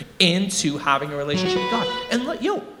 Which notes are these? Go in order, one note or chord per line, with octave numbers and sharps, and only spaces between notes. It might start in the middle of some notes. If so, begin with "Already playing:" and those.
F#3
F#4
B4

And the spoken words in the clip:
into having a relationship with God. And like, yo,